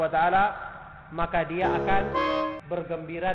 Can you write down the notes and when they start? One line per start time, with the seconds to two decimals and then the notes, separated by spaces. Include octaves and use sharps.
1.62 C#2
2.15 D#4 C#5 D#5 C6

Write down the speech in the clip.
wa taala maka dia akan bergembira